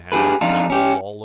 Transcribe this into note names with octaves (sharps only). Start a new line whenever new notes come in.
D4 G4 G#4 B4
F2 D4 D#4 F4
C#4 G4